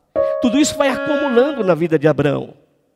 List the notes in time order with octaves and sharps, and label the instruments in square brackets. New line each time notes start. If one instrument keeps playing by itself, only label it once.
[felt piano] C#5 [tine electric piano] D#5
[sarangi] C#4